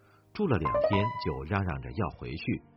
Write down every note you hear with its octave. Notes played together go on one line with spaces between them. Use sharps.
C6
D5
D#5
B5